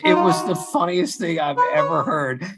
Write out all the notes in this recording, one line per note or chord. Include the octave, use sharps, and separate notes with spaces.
D#4
F4
F#4
B4
C#5